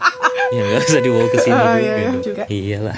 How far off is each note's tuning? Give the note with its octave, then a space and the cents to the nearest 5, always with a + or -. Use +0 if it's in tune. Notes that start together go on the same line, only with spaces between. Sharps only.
B4 +25